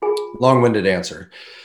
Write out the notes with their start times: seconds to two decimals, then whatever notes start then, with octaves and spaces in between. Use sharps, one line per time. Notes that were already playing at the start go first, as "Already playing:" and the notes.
0.02 F4 G#4 G#5